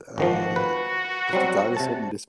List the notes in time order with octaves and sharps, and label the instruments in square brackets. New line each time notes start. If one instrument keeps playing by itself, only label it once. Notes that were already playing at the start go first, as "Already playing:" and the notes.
[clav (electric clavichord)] G#1 D#3 F3 [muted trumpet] F#4
[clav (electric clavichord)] B4
F#3 G3 C4
C3 A5